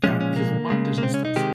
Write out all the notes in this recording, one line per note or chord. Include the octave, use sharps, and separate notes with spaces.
A#2 F3 G#3 C#4
C#4
A#3
C#3 G#3
A#3
C4
C#4
D#4
C3 D#3 G#3 G4